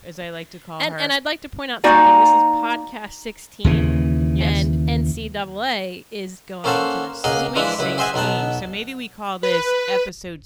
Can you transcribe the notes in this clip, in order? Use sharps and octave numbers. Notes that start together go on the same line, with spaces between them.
A#3 D#4 F#4 D5 G#5
D#2 C#3 E3
A#3 C#4 A4 C5 F#5 A5
C#2 A#3 G#4 D#5 F#5
E3 F3 G#3 D4 E4 B4
C#2 F#2 E4 B4
G#4 C5 D#5 E5 F#5 G#5
B1 B3 D#4 F#5 A5
B4